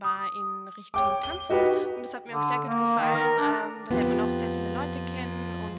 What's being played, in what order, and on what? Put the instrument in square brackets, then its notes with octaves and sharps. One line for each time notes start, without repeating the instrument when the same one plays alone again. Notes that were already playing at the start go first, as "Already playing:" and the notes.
[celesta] D#6
[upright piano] C#5 G5 D6
G7
D#4 F#4 G4 B4
[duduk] D3
A#3
D#3
A#4
D4
[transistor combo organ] F2 [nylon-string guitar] B3 F4 G4